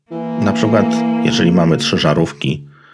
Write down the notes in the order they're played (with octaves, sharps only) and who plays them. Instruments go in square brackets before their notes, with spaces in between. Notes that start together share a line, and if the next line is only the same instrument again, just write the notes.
[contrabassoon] E3 [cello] A#3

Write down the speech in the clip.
na przykład, jeżeli mamy trzy żarówki